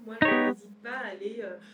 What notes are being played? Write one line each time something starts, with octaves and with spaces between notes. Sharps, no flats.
B3 D#4 G4 C#5